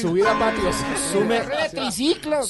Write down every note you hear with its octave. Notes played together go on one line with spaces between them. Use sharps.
D2 C#4 C6 F#6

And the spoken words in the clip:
Subida a patios. Sume, Carrera de triciclos.